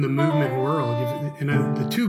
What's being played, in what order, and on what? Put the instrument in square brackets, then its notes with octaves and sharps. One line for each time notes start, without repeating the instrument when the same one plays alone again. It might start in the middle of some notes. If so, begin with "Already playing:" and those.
Already playing: [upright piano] E3
[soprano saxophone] E4
D4
C4
D4
[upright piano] D3 A3 D4 G4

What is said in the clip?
the movement world, You've- and uh, the two